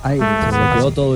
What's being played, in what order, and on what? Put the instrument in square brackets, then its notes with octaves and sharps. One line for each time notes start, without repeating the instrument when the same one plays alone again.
[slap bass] G#3 [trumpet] A3
[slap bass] D#2
[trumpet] B3
[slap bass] D#3